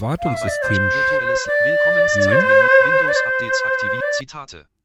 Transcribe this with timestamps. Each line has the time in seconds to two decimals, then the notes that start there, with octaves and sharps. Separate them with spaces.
0.20 F5
0.34 E5
0.48 D5
0.62 C5
1.47 D5
2.32 C5
3.08 D5
3.16 C5
4.02 D5